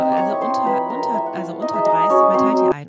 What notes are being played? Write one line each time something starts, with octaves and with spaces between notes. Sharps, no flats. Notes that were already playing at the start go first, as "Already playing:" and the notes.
Already playing: C4 D#4 G4 G5
D6
C#5 C#6
E4
C5 C6
F3 B4 B5
A#4 A#5
A3
E4 E5
F#5
E4 F4 F5
D#4 D#5
G#3 E5
D#4 D#5
F#3 C#4 C#5
C4 C5
F#3